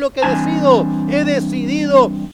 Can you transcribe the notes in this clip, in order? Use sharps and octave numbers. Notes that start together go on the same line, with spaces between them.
E3 G3 C4 D4 G#5 A5